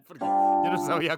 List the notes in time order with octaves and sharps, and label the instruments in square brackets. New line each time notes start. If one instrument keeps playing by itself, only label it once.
[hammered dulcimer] G3 D4 F4